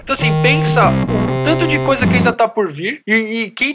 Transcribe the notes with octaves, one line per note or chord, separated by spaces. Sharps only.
D#3
C2
B1
C3
G2 F3